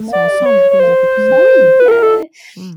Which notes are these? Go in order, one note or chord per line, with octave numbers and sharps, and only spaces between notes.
D5
C#5
C#5
C5
B4
A4
A#4
A4